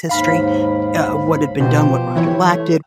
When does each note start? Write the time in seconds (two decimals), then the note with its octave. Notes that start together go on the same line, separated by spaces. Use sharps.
0.09 D#2 G#2 F5 B5
1.60 B2 F3 G4 C5
2.16 E3 E4 C#5
2.49 A3